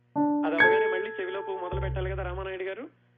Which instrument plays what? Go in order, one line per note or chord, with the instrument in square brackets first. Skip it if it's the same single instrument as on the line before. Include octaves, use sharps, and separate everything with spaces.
[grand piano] D4
A4 G#6 C#7
[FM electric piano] C2